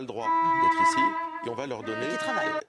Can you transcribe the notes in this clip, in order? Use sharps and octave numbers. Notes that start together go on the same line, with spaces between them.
E4
D#4